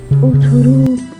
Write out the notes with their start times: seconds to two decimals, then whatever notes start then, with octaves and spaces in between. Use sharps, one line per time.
0.11 C#3
0.34 C#3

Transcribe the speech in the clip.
oturub